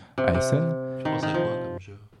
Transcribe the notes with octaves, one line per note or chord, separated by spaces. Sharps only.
C3
C3
D#3
D#3
F3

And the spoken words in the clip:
à Essen. Tu penses à quoi comme jeu